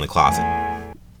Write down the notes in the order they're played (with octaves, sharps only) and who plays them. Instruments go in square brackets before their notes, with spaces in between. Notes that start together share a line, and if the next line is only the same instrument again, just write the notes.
[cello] E2 A3 [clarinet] G#5